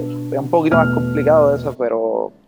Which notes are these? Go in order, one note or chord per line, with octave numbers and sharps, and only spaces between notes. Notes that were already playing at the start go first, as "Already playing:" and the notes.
Already playing: B2 B3 D4
E2 B2 A3 F6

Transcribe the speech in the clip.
es un poquito más complicado de eso, pero